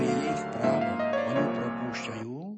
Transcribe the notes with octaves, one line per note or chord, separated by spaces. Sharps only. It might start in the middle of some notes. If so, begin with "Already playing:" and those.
Already playing: D#2 D3 F#3 A3 E5
F5
F5
G#2 F3 A#3 E5
F5
D#5
C#5
D5
C2 A#2 F3 A#3 C#5